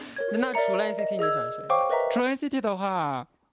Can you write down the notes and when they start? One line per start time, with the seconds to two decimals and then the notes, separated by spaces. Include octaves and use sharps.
0.16 A#4 C#5 G#6
0.54 A#4 D5 E5 A#5 C#7
0.99 D#5
1.19 G#4 D#5 E6 G#6
1.70 C5 C#5 F5 G5 C#6 D6
1.90 A#4 B4 D#5 E5 A#5